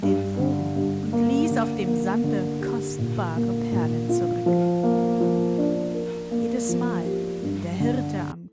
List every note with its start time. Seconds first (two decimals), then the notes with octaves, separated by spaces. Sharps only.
0.03 G2
0.39 D3
0.76 G2
1.13 A#3
1.51 D3
1.87 A#3
2.24 D3
2.61 G4
2.99 A#2
3.36 A#3
3.72 A#2
4.09 F4
4.46 F3
4.83 A#3
5.20 F3
5.58 D4
5.94 A#4
6.31 A#3
6.69 F3
7.05 G4
7.43 G2
7.80 D3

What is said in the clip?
den Wogen und ließ auf dem Sande kostbare Perlen zurück. Jedes Mal, wenn der Hirte am